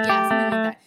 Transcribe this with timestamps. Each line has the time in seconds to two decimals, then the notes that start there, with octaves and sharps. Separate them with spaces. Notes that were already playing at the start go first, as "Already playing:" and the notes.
Already playing: A3
0.10 G4
0.31 A3
0.52 A3